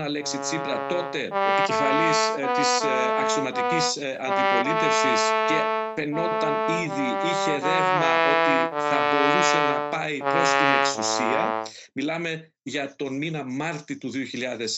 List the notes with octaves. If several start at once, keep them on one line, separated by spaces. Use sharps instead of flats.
C#3
G3
A3
B3
A3
B3
G3
A3
A3
G3
F#3
E3
D3
C#3
A2